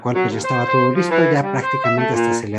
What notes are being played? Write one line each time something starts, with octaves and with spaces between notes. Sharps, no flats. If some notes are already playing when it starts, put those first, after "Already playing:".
F#3
D#2
C5
C5
F3
E3
G3
C5
E5
A3
A#2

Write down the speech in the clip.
cual pues ya estaba todo listo, ya prácticamente hasta se le